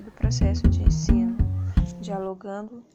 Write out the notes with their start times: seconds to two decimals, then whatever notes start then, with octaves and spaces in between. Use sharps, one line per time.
0.23 B2
0.41 E2
0.64 F2
0.86 D#3
1.09 A#3
1.39 F#2
1.77 F3